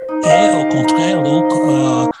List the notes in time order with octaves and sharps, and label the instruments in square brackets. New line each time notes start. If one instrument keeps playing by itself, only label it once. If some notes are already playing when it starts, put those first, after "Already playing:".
Already playing: [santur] C5
D#4
[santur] G4 [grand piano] D#5
[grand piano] F5
[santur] D#4 [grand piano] D#5
[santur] G4
C5
[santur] D#4 [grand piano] A#5
[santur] C5
G4
D#4
D#5
D#4
A#4
A#3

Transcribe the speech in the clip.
et au contraire donc euh,